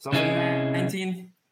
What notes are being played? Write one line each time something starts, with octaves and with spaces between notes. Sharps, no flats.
C3 C#4 E4 G#4 D#5